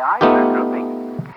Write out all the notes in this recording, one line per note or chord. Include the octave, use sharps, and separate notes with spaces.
A3 B3 D#4 F4 G4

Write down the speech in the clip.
eyes are drooping.